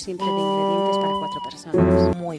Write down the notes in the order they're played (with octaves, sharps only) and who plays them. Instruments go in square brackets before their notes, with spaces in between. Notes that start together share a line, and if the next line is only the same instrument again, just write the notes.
[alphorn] G3 [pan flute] B5
[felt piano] F2 F#3 [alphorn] A2